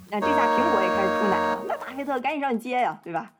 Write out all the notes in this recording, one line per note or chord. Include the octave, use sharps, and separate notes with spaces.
A#3 D#4 C#5